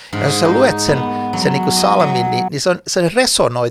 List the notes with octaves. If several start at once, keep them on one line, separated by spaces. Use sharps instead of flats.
G#2
D#4
B3
F#3
D#5
F#3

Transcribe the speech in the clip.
Ja jos sä luet sen, sen niin kuin salmin, niin, niin se, on, se resonoi